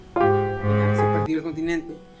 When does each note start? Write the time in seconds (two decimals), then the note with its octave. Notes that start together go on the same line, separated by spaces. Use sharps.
0.16 F4
0.21 G#2 G4
0.59 G#2
0.98 G#4